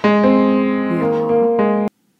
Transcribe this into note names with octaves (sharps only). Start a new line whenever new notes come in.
G#3
C4
A#3
A#3
G#3